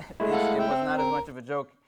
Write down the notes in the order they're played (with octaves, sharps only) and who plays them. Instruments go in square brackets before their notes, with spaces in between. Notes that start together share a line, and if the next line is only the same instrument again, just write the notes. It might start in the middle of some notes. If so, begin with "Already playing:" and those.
[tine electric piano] G#3 A3 E4
[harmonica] A4 F5 F#5
E5 G5
[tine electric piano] C4
[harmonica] A#4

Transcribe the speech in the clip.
it was not as much of a joke